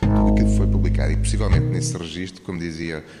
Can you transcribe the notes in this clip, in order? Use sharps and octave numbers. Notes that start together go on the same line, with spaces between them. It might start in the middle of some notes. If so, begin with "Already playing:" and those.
G#1
B2 D#3